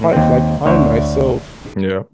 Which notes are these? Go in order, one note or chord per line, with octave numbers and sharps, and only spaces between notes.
D#2 C4
D2 C#5 E5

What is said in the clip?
find like find myself. Yeah.